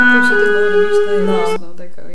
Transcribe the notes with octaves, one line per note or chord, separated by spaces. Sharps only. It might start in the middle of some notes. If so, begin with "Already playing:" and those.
Already playing: B3 F#6
G#4
A4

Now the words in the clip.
To už jsou ty dlouhodobý vztahy, no. Růst, no takový.